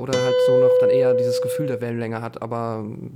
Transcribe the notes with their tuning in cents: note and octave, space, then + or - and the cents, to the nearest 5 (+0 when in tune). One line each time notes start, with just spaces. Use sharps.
B4 +30